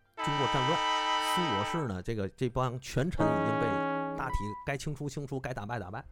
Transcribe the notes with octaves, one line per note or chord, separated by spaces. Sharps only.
D#4 A4 G5 B5
E3 C#4 D#4 G#4
B5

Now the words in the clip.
经过战乱，苏我氏呢，这个这帮权臣已经被大体该清除清除，该打败打败。